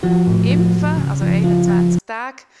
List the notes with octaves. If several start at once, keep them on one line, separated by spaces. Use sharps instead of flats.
F3 F#4
A2
F3
F3
C#3
F3
F3 F4
F3